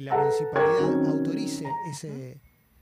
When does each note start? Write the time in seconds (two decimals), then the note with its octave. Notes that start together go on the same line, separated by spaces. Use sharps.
0.10 A4 B4 F#5 A5 A#5 E6
0.56 A#4 G5 A#5 C#6 D6 G#6
0.78 D#3 F#3 C4 C#4
1.65 A#5